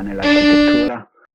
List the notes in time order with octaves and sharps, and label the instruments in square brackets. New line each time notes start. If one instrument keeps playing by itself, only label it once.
[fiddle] D4